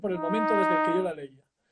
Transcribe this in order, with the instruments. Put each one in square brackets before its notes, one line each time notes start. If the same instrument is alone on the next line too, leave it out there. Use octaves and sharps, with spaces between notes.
[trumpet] D#4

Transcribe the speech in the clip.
por el momento desde el que yo la leía.